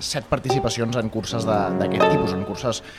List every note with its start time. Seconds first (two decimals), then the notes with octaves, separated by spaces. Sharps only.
0.50 G4
1.31 F#2 C#3 F#3
2.00 A4 D#5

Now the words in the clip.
set participacions en curses d'aquest tipus, en curses